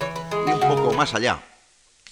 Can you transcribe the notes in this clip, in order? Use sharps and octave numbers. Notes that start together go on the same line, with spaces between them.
E3 C#5
B4
G#3 G#4
F#4
C#3 F#4
A#4
E3 B4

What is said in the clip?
y un poco más allá.